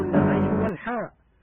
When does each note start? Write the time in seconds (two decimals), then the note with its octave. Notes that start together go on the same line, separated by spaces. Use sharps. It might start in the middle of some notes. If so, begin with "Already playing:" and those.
Already playing: G1 F#2 D3
0.13 G1 F#2 D3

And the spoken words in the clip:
العين والحاء